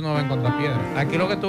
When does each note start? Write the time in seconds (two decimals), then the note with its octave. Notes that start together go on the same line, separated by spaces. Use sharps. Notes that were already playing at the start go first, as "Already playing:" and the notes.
0.15 C3 C4
0.30 D#3 A#3
0.45 C3 D4
0.61 D#3 A#3
0.75 C3 F3
0.91 D#3 A#3
1.06 C3 G3
1.22 D#3 A#3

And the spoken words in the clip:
no vas a encontrar piedra. Aquí lo que tú